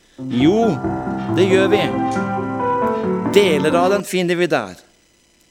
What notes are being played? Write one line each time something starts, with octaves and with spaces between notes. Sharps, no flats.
C3
C2
G3
C2
G3
A2
C4
G4
C4
G3
G4
B4
A3
F#3
D4
F#3
C4